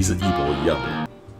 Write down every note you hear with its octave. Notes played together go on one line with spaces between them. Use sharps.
F4 D5
B2 E3
A#4
D#2